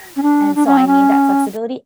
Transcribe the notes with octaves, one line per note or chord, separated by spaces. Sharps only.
C#4
D4
D4
C#4
C4
C#4